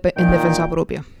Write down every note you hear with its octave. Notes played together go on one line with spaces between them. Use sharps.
A#2 D#3 G5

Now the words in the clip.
en, defensa propia.